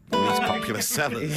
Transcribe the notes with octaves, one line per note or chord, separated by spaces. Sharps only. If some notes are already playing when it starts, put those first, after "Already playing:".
G3 A3 B4
F#5
D5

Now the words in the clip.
least popular sellers.